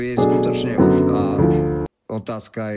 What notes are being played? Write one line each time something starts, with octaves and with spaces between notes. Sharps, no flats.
B2 F#3 A3 D4 G#4
F#2 D3 F#3 B3
D2 D3 F3